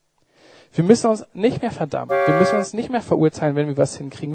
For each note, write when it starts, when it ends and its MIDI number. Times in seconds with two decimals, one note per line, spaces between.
2.09 2.60 67
2.09 2.60 73
2.09 2.60 77
2.09 2.60 86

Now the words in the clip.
Wir müssen uns nicht mehr verdammen. Wir müssen uns nicht mehr verurteilen, wenn wir was hinkriegen.